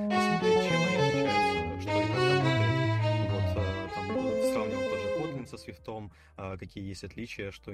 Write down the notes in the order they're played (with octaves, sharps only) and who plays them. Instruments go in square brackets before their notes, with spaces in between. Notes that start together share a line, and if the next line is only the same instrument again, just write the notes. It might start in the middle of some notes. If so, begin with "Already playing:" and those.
Already playing: [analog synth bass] G#3
[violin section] F#4
[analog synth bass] F#3 [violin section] A4
[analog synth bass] F#3
[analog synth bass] E3 [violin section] C5
[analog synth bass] F#3
[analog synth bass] C#3 [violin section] A4
[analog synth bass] C#3
[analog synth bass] G#2 [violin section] G#4
[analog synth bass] F#2
E2
F#2
[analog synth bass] G#2 [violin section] D#4
[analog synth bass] A2
[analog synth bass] C3 [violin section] F#4
[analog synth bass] C#3
[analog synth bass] C3 [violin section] E4
[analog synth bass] A2
C3
A2
[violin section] D#4
[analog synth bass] G#2 [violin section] D#4
[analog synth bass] F#2
[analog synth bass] F#2 [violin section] E4
[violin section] G#4
[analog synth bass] A3
[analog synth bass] C4 [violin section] C5
[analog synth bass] A3
C4
A3
[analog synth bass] C4 [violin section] C5
[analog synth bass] A3
G#3
E3
C#3